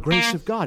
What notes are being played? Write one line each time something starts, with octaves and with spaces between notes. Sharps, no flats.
A#3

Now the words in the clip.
grace of God,